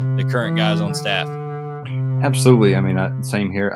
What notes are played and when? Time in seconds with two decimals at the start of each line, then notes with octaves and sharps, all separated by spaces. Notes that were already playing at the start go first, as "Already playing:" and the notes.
Already playing: C3
0.41 E3
0.90 D3
1.87 C3